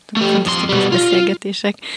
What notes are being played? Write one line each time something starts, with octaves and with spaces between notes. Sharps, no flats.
A3 G4
F2 C6
B2 G3
F4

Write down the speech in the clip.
fantasztikus beszélgetések